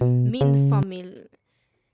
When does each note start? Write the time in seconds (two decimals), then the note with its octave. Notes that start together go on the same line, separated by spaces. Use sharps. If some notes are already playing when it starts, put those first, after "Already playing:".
0.01 B2
0.41 C#3